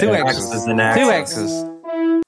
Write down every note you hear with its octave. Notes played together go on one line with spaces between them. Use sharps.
A#2
C#4
E3
E4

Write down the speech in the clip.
Two X X's. is an Two. X's.